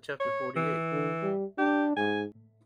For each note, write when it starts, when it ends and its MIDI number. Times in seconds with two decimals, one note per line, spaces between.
0.20 0.48 73
0.56 1.30 52
0.91 1.10 50
1.23 1.45 55
1.58 1.92 62
1.58 1.84 67
1.97 2.25 44
1.97 2.21 80